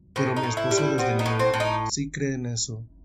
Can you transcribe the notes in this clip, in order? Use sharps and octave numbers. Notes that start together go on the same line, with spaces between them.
A2 C4
D#4
A2
E4
G3
E4
B3 C4
D#4
A2
C4
A2
D#4